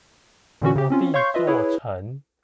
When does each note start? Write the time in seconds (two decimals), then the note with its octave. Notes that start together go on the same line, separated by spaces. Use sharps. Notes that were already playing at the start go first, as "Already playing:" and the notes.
0.62 A#2 D3 E3 C#4 F#4
0.76 C#3 G4
0.90 C4 C#4 F4
1.14 C#5 F5 C6 C#6 G6 C7
1.34 F4 B4 D#5 E5
1.47 E4 G#4 B4 C#5